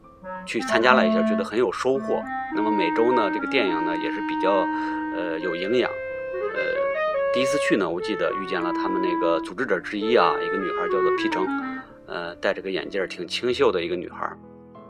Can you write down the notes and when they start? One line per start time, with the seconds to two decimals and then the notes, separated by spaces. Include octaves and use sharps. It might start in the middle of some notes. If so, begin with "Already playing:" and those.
0.21 F#3
0.59 C4
0.69 A3
0.79 G#3
0.90 A3
1.94 A3
2.23 C4
2.51 D#4
3.10 D#4
3.38 C#4
3.68 D#4
5.41 C5
6.33 F#4
6.41 G#4
6.48 A4
6.55 C5
6.74 C#5
6.95 D#5
7.14 C#5
7.99 A4
8.29 F#4
8.58 E4
10.01 A4
10.59 G#4
10.89 F#4
11.16 E4
11.31 D#4
11.46 C#4
11.61 C4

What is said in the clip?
去参加了一下，觉得很有收获。那么每周呢，这个电影呢也是比较呃有营养。呃，第一次去呢，我记得遇见了他们那个组织者之一啊，一个女孩叫做皮城，呃，戴着个眼镜，挺清秀的一个女孩。